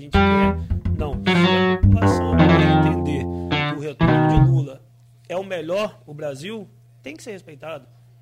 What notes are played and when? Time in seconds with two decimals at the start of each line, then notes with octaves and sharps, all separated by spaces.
0.14 F2 G3
0.43 E2
0.70 F2
0.85 F2
0.99 F2
1.13 G2
1.27 F#3
1.35 F3
1.44 F#3
1.83 G2
1.92 F#2
2.02 G2
2.10 F2
2.32 E2
2.39 F2 D#3
2.49 E3
2.59 D#3
3.52 D3
4.01 A#2 E3
4.08 B2 D#3
4.36 C3